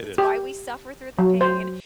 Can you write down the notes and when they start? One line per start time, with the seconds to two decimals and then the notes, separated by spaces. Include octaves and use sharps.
0.18 G4
1.19 F#3
1.41 C5